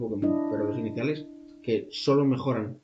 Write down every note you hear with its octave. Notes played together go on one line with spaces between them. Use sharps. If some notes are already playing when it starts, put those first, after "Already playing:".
D4 E4 D#5